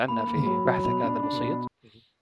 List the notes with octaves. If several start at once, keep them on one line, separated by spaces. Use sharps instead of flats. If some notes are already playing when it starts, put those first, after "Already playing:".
A#3 B5
A#3
F#3 B5
F#3
B2 B5
D4
D4
B2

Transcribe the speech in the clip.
عنها في بحثك هذا البسيط.